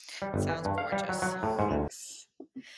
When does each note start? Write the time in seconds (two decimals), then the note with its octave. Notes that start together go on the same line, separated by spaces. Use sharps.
0.22 G3
0.34 G1
0.49 E3
0.65 G2
0.78 F5
0.92 G3
1.09 F#3
1.22 F#3
1.43 A2
1.59 G#2
1.71 D2